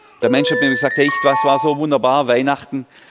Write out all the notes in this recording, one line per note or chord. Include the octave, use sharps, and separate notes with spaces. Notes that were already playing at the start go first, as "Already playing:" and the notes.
B4
A6
A#6
C#6
A5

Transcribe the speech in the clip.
Der Mensch hat mir gesagt, hey, das war so wunderbar, Weihnachten.